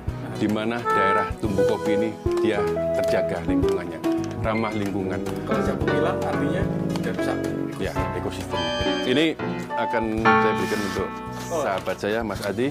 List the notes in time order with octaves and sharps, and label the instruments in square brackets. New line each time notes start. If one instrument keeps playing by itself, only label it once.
[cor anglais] A4
[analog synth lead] B4
F4
G#4
E5
C#4
G4
[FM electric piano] E4
A2
C7
[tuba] G2
[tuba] C#2 [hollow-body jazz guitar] G3 A3
[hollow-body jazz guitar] F#4 A#4 D5
[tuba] A1 [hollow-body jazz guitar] F#2 C#3 E3
[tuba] F#1 [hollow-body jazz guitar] E4
[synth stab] F#2 C#4 [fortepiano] C5 E5 A5
[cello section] D5 [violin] G#5 G6 [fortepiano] A5 B5
[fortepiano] F#3 [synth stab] C#4 D4
[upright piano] B1 F3
[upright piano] D5 [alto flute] A5
[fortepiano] A3 G5 C#6 F6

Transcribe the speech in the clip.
di mana daerah tumbuh kopi ini dia terjaga lingkungannya, ramah lingkungan. kalau capung hilang artinya sudah rusak Ya, ekosistemnya. Ini akan saya berikan untuk Oh. sahabat saya, Mas Adi.